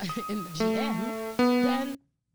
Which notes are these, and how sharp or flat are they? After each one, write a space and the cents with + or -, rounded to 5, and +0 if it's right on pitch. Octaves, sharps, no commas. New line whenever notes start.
D#6 +15
A3 +10
B3 -5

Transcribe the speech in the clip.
and GM, then